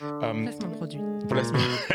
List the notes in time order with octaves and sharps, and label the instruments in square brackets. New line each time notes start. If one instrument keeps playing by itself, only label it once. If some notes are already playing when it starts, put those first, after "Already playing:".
Already playing: [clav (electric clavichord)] D3
[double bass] A3
G#3
[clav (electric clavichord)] A#2
B2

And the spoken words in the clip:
placement de produit. Placement,